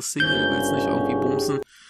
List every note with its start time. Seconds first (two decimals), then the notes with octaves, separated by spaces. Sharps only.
0.20 G1 C#3 A#3 C#4 C5 G6
0.95 D#4 G4 G#4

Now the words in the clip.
Single, willst nicht irgendwie bumsen?